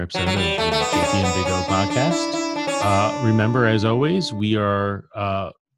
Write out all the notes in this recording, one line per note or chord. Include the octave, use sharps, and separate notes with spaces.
F#3
F#3
G3
A3
A3
B3
D4
C#4
B3
C#4
D4
D4
E4
E4
D4
C#4
D4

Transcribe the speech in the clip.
episode of the JT and Big O podcast. Uh, remember, as always, we are uh,